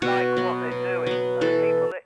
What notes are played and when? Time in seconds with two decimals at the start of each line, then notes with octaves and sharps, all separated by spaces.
0.02 B2 F#4
0.37 F#3 B3
0.71 B2
1.07 F#3 B3
1.41 E3 A4